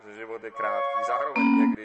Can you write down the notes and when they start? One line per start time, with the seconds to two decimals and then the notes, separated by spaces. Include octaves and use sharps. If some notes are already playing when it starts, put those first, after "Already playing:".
0.54 C#5 F5 C#6
1.36 A#3 B3 C#4